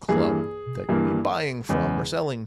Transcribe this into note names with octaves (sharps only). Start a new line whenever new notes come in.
G2 E3 A#3 G#4
G2 E3 A#3
E2 C#3 G#3